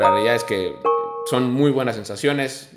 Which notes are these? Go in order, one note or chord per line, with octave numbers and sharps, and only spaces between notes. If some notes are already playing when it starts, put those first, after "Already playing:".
C#5 A#5 D#6
A#4 G#5 C#6